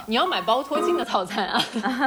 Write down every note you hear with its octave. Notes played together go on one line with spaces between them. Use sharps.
C#6
A#3 F4 G#4 D#6